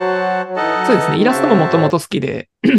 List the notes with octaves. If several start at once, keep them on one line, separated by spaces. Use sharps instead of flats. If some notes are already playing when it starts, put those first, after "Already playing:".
Already playing: F#3 F#4 C5 F#5 A5
F#3
E3 D#4 A4 D#5 F#5 A5
F#3
E3
D#3
C#3 C4 F#4 C5 E5 A5
A2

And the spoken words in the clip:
そうですね。イラストももともと好きで、